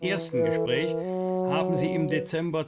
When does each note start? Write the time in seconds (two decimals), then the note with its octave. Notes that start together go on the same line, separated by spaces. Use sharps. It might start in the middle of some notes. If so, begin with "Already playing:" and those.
Already playing: E3
0.33 E3 B4
0.44 A#4
0.56 A4
0.68 E3 A#4
1.03 F#3
1.74 C5
2.10 B4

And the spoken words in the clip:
ersten Gespräch haben Sie im Dezember